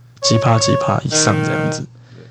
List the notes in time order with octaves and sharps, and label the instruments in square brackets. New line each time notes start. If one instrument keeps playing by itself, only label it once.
[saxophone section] C#5
D#3